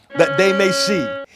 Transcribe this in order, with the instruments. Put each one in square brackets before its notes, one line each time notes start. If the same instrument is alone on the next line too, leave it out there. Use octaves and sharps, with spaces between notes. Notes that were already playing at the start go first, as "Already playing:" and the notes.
[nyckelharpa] C#4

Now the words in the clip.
that they may see.